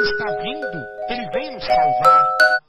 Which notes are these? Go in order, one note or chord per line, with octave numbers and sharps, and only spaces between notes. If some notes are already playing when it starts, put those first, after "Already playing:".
Already playing: G#4 F#6
D#5 F#5
C5 F#6
D#5 F#5
C5
D#5 F#5
C5 E6
D#5 F#5 F#6